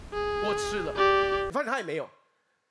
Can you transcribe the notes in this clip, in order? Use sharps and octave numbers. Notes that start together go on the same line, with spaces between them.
G#4
G4 D5